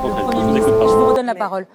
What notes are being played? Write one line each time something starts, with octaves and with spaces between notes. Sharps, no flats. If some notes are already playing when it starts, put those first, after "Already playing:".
Already playing: C4
G3
A2
A2
C4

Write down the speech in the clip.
Premier Je vous ministre. écoute, pardon. je vous redonne la parole.